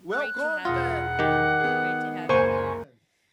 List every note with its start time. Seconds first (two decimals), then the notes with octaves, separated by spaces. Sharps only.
0.12 F#6
0.65 E1 F4 F#5 D#6 A#6
1.19 D#3 G4
1.60 B3 G#4
2.29 F#1 C#2 A#3 C5 G#5 C#6